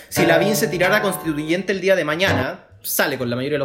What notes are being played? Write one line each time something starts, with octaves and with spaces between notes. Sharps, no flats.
D3 D#3 F#4 C#5 F5 G5
F#4 A4 C5 C#5 C6
G2 F#3 G#3 F4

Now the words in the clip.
si la BIN se tirara constituyente el día de mañana, sale con la mayoría de